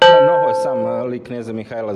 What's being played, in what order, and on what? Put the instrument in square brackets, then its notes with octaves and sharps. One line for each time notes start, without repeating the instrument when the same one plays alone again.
[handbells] C5 A5 G6